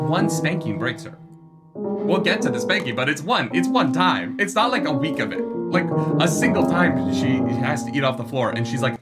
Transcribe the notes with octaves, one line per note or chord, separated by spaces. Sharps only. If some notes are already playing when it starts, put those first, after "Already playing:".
Already playing: D#3
E3
G#3
G3
G#3
A3
A#3
B3
C4
C#4
D4
C#4
A3
A3
A#3
F3
E3
D#3
D3
G#2
F#2
F2
F#2
G2
G2
B2
A#2
A#2
A#2